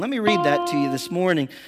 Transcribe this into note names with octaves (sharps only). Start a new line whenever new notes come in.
F4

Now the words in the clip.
Let me read that to you this morning.